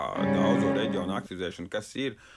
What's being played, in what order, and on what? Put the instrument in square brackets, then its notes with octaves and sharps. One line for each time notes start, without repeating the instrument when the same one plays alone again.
[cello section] G#2 C#3 G3 C#4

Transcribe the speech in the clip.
daudzo reģionu aktivizēšanu, kas ir